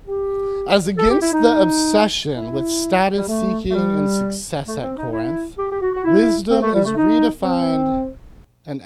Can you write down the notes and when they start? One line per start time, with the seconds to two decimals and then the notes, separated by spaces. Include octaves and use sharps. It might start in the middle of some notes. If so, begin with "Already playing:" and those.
0.06 G4
0.98 A4
1.09 G4
1.21 E4
1.32 D#4
2.36 E4
3.16 G3
3.28 A3
3.70 A3
3.74 G3
4.66 A3
4.81 C4
4.96 D#4
5.12 E4
5.58 G4
5.70 G4
5.81 F#4
5.93 F#4
6.04 E4
6.50 C4
6.62 A3
6.73 G3
6.84 A3
6.96 D#4
7.42 C4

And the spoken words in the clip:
As against the obsession with status seeking and success at Corinth, Wisdom is redefined and